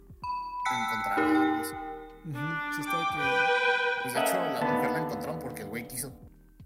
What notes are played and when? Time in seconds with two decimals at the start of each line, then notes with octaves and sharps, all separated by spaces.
0.24 B5
0.65 G5 A5 E6 F#6 B6 C#7
1.17 D#4 G4 A#4
1.35 G5
2.34 D4
2.83 G5 D6
3.19 B4 G5
4.15 A#3 C#4 A4 D#5 E5 F#5
4.61 D#2 D3 B3 A5